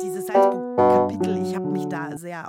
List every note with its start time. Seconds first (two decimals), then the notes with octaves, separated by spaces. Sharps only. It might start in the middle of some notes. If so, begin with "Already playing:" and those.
Already playing: F#4
0.34 G3 B3
0.77 G2 B2
1.20 F#3
1.64 D3